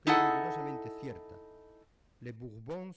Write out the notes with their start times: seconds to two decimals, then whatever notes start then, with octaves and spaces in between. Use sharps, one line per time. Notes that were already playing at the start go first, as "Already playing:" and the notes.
0.07 D#4 E4 G#4 A4 F#5